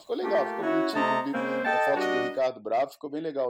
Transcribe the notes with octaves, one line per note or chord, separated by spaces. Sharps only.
A3 A#3 F4 G4
C#4 E4 F#4
C3 A3 D#5 A5 A#5
C#3 G#3 A#3 C4 C5
A4 D#5 G5 A5
G3 D4 F#4 A#4 D#5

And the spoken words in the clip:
Ficou legal, ficou bonitinho com o livro, com fotos do Ricardo Bravo, ficou bem legal